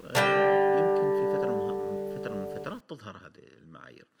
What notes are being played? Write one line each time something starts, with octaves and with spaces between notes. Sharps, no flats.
D3 G3 G5